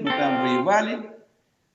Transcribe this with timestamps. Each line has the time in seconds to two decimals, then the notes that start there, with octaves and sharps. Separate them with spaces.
0.07 A4
0.10 C4
0.13 G4
0.17 F4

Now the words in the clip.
мы там воевали,